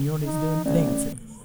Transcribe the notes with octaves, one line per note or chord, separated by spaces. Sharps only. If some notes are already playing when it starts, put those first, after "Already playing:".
D#4
C2 A3 C#4 D5